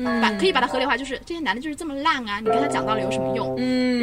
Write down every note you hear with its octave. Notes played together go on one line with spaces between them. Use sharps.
E5 G#5 C#6 G#6 A6 B6
D5 F#5 G5 A#5 C6
C3 A4 D#5 F5